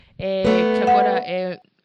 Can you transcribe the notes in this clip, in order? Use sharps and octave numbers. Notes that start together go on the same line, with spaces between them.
A3 B3
F#5